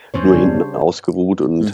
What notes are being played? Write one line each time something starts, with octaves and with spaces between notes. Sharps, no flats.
E2 G2 B2 C#4 C5 C#5
C#3 G3 D4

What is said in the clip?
nur hinten ausgeruht und mhm.